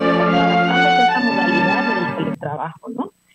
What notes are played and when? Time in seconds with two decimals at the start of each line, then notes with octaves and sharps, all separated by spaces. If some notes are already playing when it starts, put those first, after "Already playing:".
Already playing: F3 A3 C#4 D5
0.30 F5
0.72 F#5
1.12 G3 A#3 C#4 A5